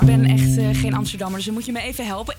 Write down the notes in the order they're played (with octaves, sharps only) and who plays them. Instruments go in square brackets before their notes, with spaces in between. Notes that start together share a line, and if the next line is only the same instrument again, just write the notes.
[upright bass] C3